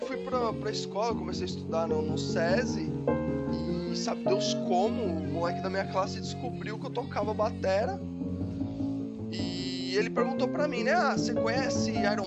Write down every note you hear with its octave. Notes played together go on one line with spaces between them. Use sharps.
C5
F#3 A#4
D#2
C5
C#3
F#3 A4
F#3
D#2
F#2
C#3
A3
F#2 A#4
C#3
A3
D#2
D#2
C#3
D#2 C5
C#3
D#2
F3
A#3
A#3
C#3 D#5
A#3
A#3
F#2
F#2
C#3
F#2 F5
F#2
C#3
F#2
C#3
F3
C#3
C#3
F#1
F#1
F#1
F#1
F2 C#5
F2
F#1
A1
A1
A1
A3
A2
A1
C3
C3
F3
A#3 C5
C3
F3
A3
A3
A#1
A2 C#5
A#1
C#5
A2
A1 F5